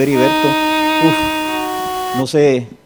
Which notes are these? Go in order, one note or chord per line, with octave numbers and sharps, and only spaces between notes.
D#4
F#4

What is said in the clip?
Heriberto. Uf, no sé,